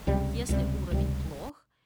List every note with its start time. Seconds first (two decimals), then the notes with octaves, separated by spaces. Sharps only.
0.07 C#2 C3 G3
0.49 C#2 C3 G3
0.91 C#2 C3 G3